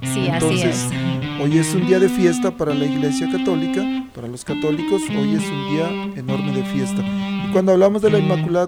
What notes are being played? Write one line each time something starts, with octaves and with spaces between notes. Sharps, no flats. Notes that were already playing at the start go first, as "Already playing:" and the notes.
C3
B2
B2
C3
D3
D#3
B3
C4
D4
D#4
G#3
G3
G3
D#3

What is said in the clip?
Sí, así es. Hoy es un día de fiesta para la Iglesia Católica, para los católicos, hoy es un día enorme de fiesta. Y cuando hablamos de la Inmaculada